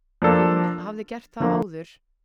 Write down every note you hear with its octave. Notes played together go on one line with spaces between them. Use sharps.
F3 A#3 D4 A4
D3 F3 A#3